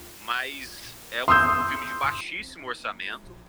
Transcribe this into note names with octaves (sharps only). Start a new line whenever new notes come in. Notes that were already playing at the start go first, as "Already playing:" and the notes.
C6 D#6 E6 G6